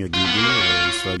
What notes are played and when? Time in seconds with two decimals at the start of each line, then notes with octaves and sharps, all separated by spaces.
0.14 F4
0.26 B3
0.37 A#3
0.49 C#5
0.61 F4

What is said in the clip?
יגידו, אה, ישראל